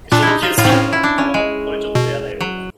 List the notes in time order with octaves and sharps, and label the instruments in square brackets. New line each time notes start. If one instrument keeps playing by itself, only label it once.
[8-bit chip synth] A#2 [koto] D4
[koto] D#4 E4
F4
[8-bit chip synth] A2 [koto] F4
[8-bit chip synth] G#2 [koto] C4
[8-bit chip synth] A2 [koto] C#4
[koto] E4
D4
C#4
G#3
[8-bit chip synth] B2
[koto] F#3